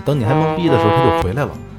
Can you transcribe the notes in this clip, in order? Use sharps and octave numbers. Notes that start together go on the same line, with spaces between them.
D#3
E3